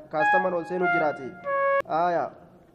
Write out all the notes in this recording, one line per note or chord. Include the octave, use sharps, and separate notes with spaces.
G#5
F5
C#5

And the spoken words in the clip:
kaastaman ol seenu jiraati haya